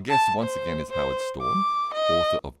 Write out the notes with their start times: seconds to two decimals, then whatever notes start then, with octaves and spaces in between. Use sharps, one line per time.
0.10 A5
0.43 C5
0.91 C5
1.42 D6
1.94 D#5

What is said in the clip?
guest once again is Howard Storm, author of